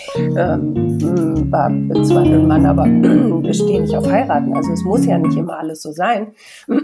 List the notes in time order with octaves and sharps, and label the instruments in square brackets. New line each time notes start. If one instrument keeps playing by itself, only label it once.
[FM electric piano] C#5
C#3 F3 A#3 D#4 A#4
F2 C#3 A#3 C#4
G#2 D#3 A#3 C#4 F4
C#3 G#3 C#4
C#2 C#3 F3 C#4
C#3 G#3 C#4
C#3 G#3 D#4 G#4
F4
F2 C#3 F3 D#4
D#2 C#3 F3 C#4
A#2 F3 A#3 D#4
C#3 A#3 D#4
C#3 F3 G#3 F4
G#4
D#2 D#3 G#3 A#4
A#4
G#2 F3 C#4 C#5
C#3 A#3 C#4
C#6
F2 F3 G#3 A#5
C#3 F3 C#4
D#3 A#3 C#4 C#6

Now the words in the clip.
ähm, war zwar ein Mann, aber stehe nicht auf heiraten. Also es muss ja nicht immer alles so sein.